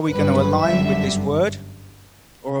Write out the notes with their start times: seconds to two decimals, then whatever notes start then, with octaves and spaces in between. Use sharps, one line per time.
0.09 G1 F#2 D3 G3 B4
0.62 G1 F#2 D3 G3 E5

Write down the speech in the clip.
we going to align with this word or